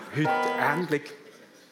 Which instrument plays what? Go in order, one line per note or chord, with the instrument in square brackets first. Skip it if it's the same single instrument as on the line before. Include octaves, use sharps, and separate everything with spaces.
[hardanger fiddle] B3 B5 [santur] A#4 C#5 [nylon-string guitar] C5 D#5 G5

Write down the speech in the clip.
heute ähnlich.